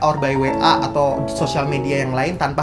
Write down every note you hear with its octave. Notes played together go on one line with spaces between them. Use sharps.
C#3 A#5
A#5
E3 A3 C#4 E4 A5
C#3
E3 A3 C#4 E4
C3 G#5
D#3 F#3
C3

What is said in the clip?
or by WA atau sosial media yang lain tanpa